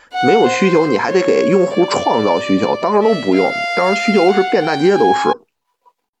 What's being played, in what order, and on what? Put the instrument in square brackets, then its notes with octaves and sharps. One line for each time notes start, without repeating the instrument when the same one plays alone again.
[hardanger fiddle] F#5
C5
C#5
D5
E5
F5
F#5
G5
G#5